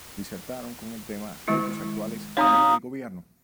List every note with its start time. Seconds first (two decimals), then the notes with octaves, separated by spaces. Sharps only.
1.48 D#3 G#3 E4
2.37 C4 D#4 C#5 F5 A#5 D#6